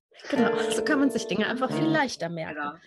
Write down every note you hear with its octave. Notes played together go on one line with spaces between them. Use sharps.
A3 A#3 D4 F4
D2 D#3